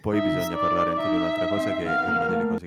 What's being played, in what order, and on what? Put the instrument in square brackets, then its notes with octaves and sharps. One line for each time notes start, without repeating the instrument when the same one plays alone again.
[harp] D#4 [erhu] E5
[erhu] D5
[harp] D#4 [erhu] E5
[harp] C4
[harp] B3 [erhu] F5
[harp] A#3
A3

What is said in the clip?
poi bisogna parlare anche di un'altra cosa che è una delle cose